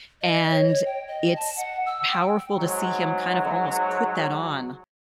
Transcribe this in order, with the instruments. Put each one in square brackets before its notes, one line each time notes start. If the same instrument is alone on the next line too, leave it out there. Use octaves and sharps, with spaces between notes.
[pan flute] D#5
C#5
C#5
G5
D#5
A5
F#5
E6
G5
[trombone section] G#2 F#3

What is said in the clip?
And it's powerful to see him kind of almost put that on